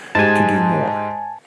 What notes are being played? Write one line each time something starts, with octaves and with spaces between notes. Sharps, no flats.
G#2 G#3 G4 G#5 A5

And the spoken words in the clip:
to do more.